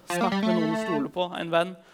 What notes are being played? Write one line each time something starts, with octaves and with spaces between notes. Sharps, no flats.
F3
A#3
G3
A3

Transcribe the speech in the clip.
Snakk med noen du stoler på, en venn,